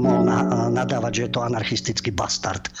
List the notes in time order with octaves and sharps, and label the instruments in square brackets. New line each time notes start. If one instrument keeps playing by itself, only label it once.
[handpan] F#3 A#3 D4 G#4 E5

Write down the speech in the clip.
mohol nadávať, že je to anarchistický bastard.